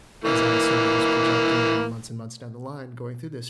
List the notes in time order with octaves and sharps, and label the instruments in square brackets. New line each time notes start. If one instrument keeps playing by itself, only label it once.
[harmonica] E3 A#3